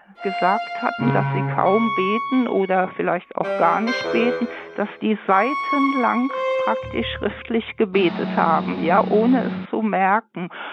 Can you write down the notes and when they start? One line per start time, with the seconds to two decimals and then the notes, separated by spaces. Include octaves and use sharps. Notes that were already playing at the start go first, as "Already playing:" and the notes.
0.19 F5
1.00 C#3
1.66 C#6
3.43 G3
3.88 C5
4.03 E2
5.30 C#6
6.30 C5
6.83 D1
7.95 F#2 A2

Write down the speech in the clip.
gesagt hatten, dass sie kaum beten oder vielleicht auch gar nicht beten, dass die seitenlang praktisch schriftlich gebetet haben, ja, ohne es zu merken.